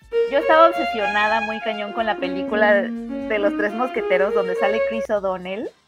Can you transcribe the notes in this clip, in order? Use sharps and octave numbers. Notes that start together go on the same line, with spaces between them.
A#4
C#5
F5
G#5
F5
F4
C#4
A#3
C#4
D#4
F4
G#4
A#4
C#5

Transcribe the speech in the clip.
Yo estaba obsesionada muy cañón con la película de los tres mosqueteros donde sale Chris O'Donnell